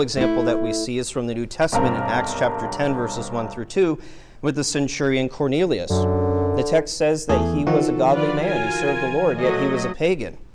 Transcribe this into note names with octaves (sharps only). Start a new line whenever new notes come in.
A3 E4
B1 G2 C4 A#4 F5
F#2 D3
E2 A3 G#4
D#3 F3 F#4 A4
F4 B4 D5
F4 A#4 G#5
F#3 A3 D#5